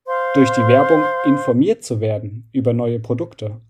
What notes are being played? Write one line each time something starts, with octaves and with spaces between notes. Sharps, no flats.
C5 F5 C6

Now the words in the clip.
durch die Werbung informiert zu werden über neue Produkte.